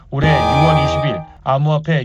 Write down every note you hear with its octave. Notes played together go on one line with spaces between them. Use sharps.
E2 D#3 D#5 G5 G#5 D6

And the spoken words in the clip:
올해 6월 20일 암호화폐